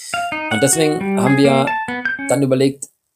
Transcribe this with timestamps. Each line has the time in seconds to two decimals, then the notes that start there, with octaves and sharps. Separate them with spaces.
0.14 F5
0.32 D#4
0.51 F#5
0.73 F#4
1.01 G3
1.26 G#4
1.45 A#3
1.67 A5
1.88 B3
2.05 G6
2.19 C#4